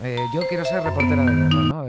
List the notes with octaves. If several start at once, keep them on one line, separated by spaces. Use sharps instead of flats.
A#5
C5
E5
F#2
B3
D#3
D#4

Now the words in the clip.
eh, yo quiero ser reportera de guerra, ¿no?